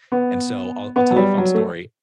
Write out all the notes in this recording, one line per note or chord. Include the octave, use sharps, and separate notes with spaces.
B3
B3
F#3
G3
F#3
A3